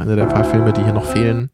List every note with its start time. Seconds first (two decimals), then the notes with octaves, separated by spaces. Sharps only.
0.21 D2 E4
1.08 C4